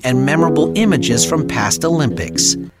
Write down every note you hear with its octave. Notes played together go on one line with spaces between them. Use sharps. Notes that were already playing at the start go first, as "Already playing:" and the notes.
G3
B3 E4 G#4
E2
C#3 F3
E2
C#3 F3
E2
C#3 F3
E2
C#3 F3